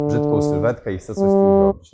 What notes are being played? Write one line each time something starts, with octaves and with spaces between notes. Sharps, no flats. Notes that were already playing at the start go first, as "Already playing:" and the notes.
Already playing: D3
G3